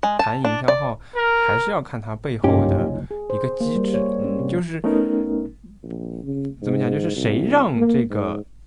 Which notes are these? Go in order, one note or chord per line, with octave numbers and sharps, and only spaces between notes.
G#3
A5
D4
D5
A#4
F#1 C2 G2 A#3 C#4 D#4 F4 G4
G#4
C5
A#3
G3
C#5
C#4
C3
A3 B3 C#4 D#4 A#4
A#1
C#3
G#2
C2
A#3
G#2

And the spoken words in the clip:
谈营销号还是要看它背后的一个机制，嗯，就是怎么讲，就是谁让这个